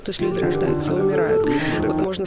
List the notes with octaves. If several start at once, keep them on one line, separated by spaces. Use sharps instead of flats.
D#3 F4
G4
D3 F4
G4
D3 F4
D#4
G4
A4
A4
D4
D#3 D#4
F3
D#3